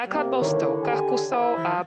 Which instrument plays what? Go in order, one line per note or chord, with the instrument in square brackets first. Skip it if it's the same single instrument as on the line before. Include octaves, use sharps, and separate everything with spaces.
[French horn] C3 [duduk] A#3
[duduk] D3 [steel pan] D#3 A#4 C#5 [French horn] E4
[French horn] G4 [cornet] G#5
[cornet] E4 [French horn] C5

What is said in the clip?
náklad bol v stovkách kusov uh-huh. a mhm.